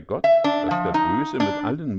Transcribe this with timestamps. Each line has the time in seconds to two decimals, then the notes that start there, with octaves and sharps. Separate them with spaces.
0.24 E5
0.44 D4
0.71 F3
0.94 D#4
1.40 D4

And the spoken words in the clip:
Gott, das der Böse mit allen